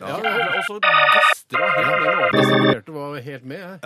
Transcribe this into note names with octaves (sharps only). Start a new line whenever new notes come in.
F5 G5
D5 D#5 F#5 A5 A#5 D#6
C5 D#5 F5
C3 G#3 D#4 G4 C#5 A6